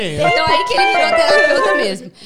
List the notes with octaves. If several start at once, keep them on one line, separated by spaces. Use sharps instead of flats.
F5
B5
G5
F5
E5
D5
C5
D5